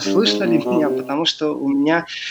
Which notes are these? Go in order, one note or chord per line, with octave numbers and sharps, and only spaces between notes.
G2
G#2
A#2
B2
C3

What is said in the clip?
Слышно ли меня? Потому что у меня